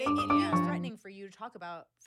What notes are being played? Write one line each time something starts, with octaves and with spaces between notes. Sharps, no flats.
G2 D6
D#6
G2 D6
F3 C#6